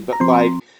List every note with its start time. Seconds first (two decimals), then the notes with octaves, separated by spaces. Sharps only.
0.13 A#5
0.20 F3 C4 C6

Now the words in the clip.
But like,